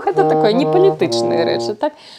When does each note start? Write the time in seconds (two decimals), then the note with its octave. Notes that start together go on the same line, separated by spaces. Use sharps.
0.14 D#3
0.50 F3
0.60 D#3
0.99 C3
1.05 A#2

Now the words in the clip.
гэта такое, не палітычныя рэчы, так?